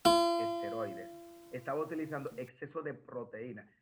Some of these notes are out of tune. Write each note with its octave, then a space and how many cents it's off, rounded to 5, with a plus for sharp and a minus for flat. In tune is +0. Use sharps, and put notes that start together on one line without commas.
F4 -45